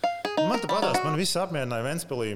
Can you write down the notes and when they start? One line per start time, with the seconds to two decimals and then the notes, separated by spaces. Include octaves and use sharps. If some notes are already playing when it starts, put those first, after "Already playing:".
0.04 F5
0.25 G#4
0.37 D#4
0.54 A#4
0.69 G3
0.82 F#3
0.94 F#4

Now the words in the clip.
Nu, man te padās, man viss apmierināja Vēnspēlī.